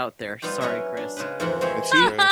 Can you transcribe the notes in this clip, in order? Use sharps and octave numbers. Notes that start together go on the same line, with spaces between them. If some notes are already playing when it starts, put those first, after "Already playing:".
G3 B3 D#4 F4 G4
F#3 C#4 E4 B4 E5
D4
C#3 G#3 D#4 B4
F2 G#2 E3 F3 A#4 F#5
G#3 C4 E4 G4 C#5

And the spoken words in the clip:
out there. Sorry, Chris. It's true.